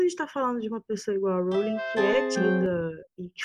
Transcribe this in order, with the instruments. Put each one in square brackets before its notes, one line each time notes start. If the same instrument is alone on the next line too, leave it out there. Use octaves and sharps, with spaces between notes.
[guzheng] G4 E5
[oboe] C5
[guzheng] C4 G#4 [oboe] A5
[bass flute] F#3 [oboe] G5